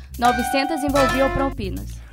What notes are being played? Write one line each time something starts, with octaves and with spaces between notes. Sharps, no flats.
F#5 G5
E4 B4 D5 E5
F4